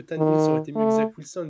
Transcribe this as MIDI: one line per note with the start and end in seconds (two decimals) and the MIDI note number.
0.18 0.59 51
0.76 1.04 57